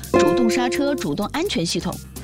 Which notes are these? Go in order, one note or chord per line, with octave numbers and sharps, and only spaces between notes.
F4 C5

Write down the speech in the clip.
主动刹车、主动安全系统，